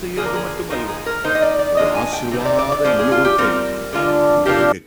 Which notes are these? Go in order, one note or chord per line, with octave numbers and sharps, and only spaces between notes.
D3 F3 A#3 G#4
A#4
G#4
F3 G#3 D#4 A#4
G#4
A#4
D#3 A#3 D#4 C5
D#5
D5
D5
A#2 G#3 D4 F4 D#5
G#5
G5
C3 D#3 C4
D5
D5
D5
F3 G#3 D4 C5
G#4
F4
G4
G3 C4 F4 A#4
D3 G#3 D4 F4
C3 F3 A#3 D4 F4 G4